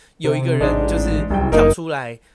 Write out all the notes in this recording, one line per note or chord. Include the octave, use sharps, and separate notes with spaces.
C3
A1 G#2 G#3 D4
D1 C2 G5
F#1 A#3 D#4 A#4